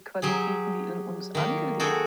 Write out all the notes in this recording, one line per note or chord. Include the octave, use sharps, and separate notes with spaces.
F#3 G4 G#4
D#3 A#3
F#4 G#4 A4 G5